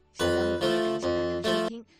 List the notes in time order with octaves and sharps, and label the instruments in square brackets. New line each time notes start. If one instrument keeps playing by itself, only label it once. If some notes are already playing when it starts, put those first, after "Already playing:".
[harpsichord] F2 B4
F3 A3
F2
F3 A3